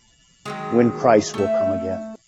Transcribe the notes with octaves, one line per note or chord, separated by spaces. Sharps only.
D#3 F#3 G#3
A3 E5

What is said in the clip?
when Christ will come again.